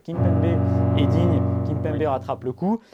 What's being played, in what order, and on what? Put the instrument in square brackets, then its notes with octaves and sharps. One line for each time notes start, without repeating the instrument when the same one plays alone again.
[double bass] F#2 A#2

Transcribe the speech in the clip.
Kimpembe et Digne. Kimpembe rattrape le coup.